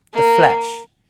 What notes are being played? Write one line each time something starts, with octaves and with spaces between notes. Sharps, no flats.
A#3